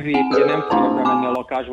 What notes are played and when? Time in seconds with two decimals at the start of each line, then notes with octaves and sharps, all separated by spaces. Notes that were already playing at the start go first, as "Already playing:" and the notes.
0.14 C4 F#5 G#5
0.31 G#4 A4 B4 D#6 E6
0.49 D6
0.70 A3 D4 E4 C5 A5
1.05 G#5 D6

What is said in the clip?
hülyék, ugye nem fognak bemenni a lakásba,